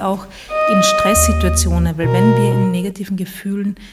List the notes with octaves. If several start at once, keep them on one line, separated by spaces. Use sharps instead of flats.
D#5
D#2
B2 A#4